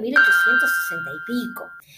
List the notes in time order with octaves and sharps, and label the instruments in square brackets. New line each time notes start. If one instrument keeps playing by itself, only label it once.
[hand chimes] F6 G6